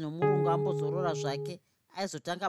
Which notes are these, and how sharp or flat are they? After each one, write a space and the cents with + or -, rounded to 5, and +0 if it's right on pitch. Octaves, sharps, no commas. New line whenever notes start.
D3 +0 G#4 +0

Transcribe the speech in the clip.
nomurungu ambozorora zvake aizotanga